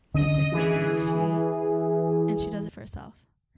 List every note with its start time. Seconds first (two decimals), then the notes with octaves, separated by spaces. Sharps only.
0.14 D3 C#4 D4 D#5 D#7
0.52 E3 G#4